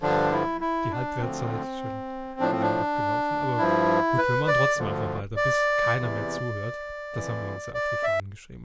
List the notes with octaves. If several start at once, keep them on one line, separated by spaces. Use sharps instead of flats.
G2 D3 F3 D4
E4
E4
D4
D2 D3 F3 C4
A2 F3 D4
C4
D4
G2 F3 E4
B4
D5
D2 D3 F3
D5
E2 C3 E3
F2 E3
D5
E5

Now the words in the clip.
Die Halbwertszeit ist schon lang abgelaufen. Aber gut, wir machen trotzdem einfach weiter, bis keiner mehr zuhört. Das haben wir uns ja auf die Fahnen geschrieben.